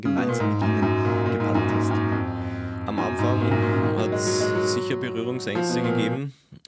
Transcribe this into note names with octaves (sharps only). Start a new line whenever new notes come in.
C#3
B2
A#2
G#2
F#2
F#2
A#2
A#2
G#2
F#2
G#2
F#2
F2
F#2
G#2
A#2
F#2
A#2
C#3
D#3
F#3
G#3
F#3
G#3
F#3
F3
B2
A#2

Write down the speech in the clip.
gemeinsam mit ihnen gepaddelt hast? Am Anfang hat es sicher Berührungsängste gegeben,